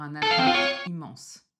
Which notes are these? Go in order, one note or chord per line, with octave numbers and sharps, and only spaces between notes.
A4
F5
C4
F4
C#5